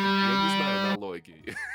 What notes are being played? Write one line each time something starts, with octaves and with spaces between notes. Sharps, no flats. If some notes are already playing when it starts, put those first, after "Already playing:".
Already playing: G3